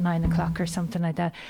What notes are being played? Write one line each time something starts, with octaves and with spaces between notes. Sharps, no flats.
E3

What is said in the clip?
nine o'clock or something like that.